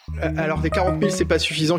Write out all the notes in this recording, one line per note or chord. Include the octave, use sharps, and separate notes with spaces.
D#2
D#3
F#3
D#2
D#2 D#5
F#5
D#3 D#5
F#3 C#5
D#2